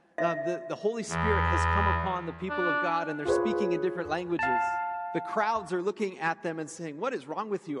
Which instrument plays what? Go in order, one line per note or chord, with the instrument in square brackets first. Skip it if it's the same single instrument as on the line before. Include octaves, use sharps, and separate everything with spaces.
[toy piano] E5
[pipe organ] E2
[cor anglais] D4
[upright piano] F4 G#4 B4 C#5
[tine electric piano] F5 A5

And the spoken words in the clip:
uh, the, the Holy Spirit has come upon the people of God and they're speaking in different languages. The crowds are looking at them and saying, What is wrong with you?